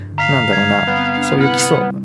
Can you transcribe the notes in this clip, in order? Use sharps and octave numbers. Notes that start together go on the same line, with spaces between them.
F5 A#5 B6
G#6
B3
F#5 F6